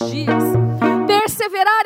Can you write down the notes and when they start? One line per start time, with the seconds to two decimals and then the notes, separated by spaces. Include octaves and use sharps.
0.01 A#2
0.27 A#3 D#4 F#4
0.54 A#2
0.82 A#3 D#4 F#4